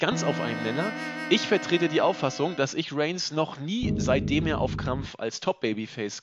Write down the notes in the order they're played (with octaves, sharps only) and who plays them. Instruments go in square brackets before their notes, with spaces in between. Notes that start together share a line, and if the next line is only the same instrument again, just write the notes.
[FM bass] E3 [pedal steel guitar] B3 D4 [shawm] D#4 [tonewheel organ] C5 E5 F#5
[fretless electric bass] G1 D#2 G#3